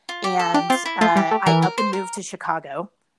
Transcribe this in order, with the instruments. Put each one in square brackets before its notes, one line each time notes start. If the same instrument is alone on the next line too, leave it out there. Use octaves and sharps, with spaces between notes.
[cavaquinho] F4
G4
A4
[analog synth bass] D4 [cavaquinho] G4
[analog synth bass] C4 [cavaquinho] F4
[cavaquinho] E4
[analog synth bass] A3 [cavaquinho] F4
[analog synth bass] G3 [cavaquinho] G4
[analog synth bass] A3
[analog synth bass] E3 [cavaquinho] A#4
[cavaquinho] A#4
C5
A#4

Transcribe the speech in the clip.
And uh i up and moved to chicago